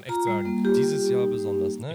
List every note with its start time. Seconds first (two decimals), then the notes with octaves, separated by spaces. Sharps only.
0.09 F4 A#5
0.27 G3
0.45 A#3
0.65 F4 G4
0.83 G3
1.02 A#3
1.19 D#4
1.38 G3
1.56 A#3